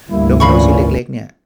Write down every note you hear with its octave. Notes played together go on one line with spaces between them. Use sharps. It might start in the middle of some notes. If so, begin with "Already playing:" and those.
G#1 D2 G3 A#3 E4
A#2 E3 C#4 F5 B5 C#6